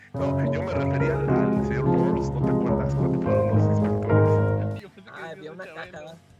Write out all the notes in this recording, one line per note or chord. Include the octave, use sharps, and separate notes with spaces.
F#2 C#3
F#1
F#2 C#3
C#2 A#4
G#4
C3 F3 G#3 F#4
F#4
C#2 G#4
C3 F3 G#3
C#2
C3 F3 G#3
C#2 C#5
C3 F3 G#3
G#1 C5
G#2 D#3 G#3
G#1 G#4
G#2 D#3 G#3 A#4
G#1